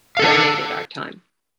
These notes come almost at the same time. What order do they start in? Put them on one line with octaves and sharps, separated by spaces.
F5 A4 F#5 A5